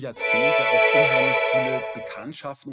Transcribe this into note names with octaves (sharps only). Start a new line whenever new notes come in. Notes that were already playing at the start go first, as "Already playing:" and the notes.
A4 B4 C#5 E5 D7